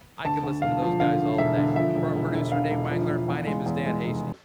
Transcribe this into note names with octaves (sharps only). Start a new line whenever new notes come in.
D2 A5
D2
E1 F5
F3
D3 F5
D3
E1 E5
D3
F3 E5
E1
E1
E1
D3 F5
E1
F3
E1
E2
G#3
E2
G#3
F1